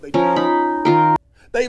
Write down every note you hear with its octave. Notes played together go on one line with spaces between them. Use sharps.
F3 C#4 A#4
D#4 B5
D#3 F4 A#4